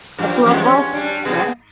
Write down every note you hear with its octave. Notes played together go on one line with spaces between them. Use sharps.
F#2 F3 G3
F2 F3 G#3
C#4
G3 D4
B2 B3 G#4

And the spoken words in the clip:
a sua voz, né?